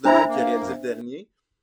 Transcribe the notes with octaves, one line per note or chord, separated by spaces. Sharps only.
D4 E4 C5 E5 A#5
A#3